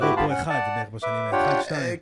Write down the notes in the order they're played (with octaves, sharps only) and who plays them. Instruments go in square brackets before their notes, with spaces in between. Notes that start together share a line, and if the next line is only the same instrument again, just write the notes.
[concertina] E4 F#4 G4 B4 D6 F#6
B3 F4 G4 F5 A5 B5
C#4 F#5
D5 F#5 A5
B4 E5 D6
D4 F4 G4 C#5 F#5 G5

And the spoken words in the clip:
גו על- פרו אחד בערך בשנים האחד, אה, שתיים.